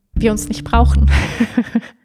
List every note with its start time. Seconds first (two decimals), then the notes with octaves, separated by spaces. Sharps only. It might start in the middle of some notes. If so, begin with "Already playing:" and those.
0.16 D3
0.73 C#2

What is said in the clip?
wir uns nicht brauchen.